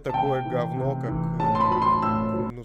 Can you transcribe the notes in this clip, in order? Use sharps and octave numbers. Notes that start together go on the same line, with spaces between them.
A5
C3 G5
E3
C3
E3
A2 A5
C6
B5
F#3 B5
C6
A2 E6
F#3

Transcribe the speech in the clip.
такое говно, как, э, ну,